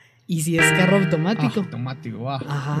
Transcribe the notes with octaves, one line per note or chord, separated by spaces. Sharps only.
D#3 E4 G4 A#4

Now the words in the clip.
Y si es carro Ah, automático, automático, va. Ajá.